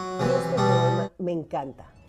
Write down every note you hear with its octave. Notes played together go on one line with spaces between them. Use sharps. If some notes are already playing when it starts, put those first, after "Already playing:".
Already playing: F#3
C3 E3
B2 G3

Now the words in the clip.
y este poema me encanta.